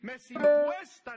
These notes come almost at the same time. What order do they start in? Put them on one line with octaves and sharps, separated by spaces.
D#4 D4 D5